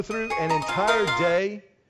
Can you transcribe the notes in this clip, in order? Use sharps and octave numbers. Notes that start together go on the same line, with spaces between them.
D#5
G#4 C#6
D#5 A#5
D#5
F4 F5
A#4 D#5 F5
F4 F5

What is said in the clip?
through an entire day